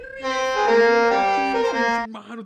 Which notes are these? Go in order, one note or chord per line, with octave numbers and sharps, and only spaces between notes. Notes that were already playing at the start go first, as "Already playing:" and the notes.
C4 C5
G#4
A#3 A#4
G3 G4
A#4
C5
A#3 A#4